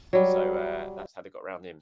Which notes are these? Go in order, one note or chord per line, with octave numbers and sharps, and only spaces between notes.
F#3 G3